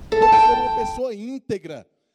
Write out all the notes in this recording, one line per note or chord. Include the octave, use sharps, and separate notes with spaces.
A4
A5
G5